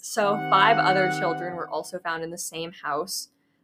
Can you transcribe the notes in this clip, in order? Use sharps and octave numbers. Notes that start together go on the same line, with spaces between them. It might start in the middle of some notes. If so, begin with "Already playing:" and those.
D#3 C4 G4 F#5